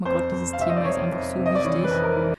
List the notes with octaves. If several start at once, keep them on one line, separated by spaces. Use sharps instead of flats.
F2 C5
F2
F5
C3 E5
D#5
D5
F2 C#5
F2
C3
D#5
D5
E3 C#5
B4
F2
A#4
E3